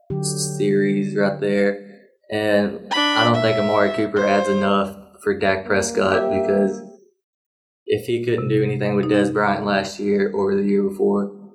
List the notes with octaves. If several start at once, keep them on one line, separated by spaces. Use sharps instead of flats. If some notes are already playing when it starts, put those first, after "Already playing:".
D3 F#3 G4
D4 B5
E5
C5
A#3
G4 E5
C3
D#4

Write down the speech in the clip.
series right there, and I don't think Amari Cooper adds enough for Dak Prescott because if he couldn't do anything with Dez Bryant last year or the year before,